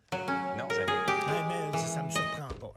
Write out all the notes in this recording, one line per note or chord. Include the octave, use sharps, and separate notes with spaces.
F#3
C#4
A#4
G#4
G4
G#3
E3
D#5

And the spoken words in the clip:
Non, jamais. Ah, mais ça, ça me surprend pas.